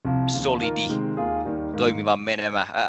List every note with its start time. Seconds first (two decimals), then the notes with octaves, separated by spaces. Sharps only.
0.05 C2 C3 F3
0.33 D#2 C#3 F3
0.61 D#3 A#3 F4 A#4
0.89 C3 D#3 G#3 C4
1.17 D#2 D#3 A#3 F4 G#4
1.45 D#2 D#3 G3
1.73 G#2 D#3 A#3